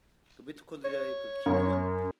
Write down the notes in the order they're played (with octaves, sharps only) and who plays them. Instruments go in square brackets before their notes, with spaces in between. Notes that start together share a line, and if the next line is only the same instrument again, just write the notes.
[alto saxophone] C#5
[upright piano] F#2